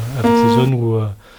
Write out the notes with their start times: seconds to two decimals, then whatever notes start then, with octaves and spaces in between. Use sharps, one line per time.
0.24 A#3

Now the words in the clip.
avec ces zones où,